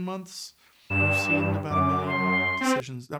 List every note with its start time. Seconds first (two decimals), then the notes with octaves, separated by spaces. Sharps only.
0.90 G2 E7
1.70 F#2 D6
2.06 C6
2.61 C4